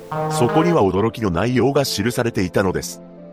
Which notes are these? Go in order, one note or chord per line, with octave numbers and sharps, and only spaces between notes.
D#3
D#3
G#3